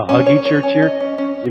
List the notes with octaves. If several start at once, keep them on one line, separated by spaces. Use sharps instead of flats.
C#4
C#5
C#5
C#4
D#5
C#4
C#4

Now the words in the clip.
huggy church here. You